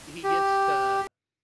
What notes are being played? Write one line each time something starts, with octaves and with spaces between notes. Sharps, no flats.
G4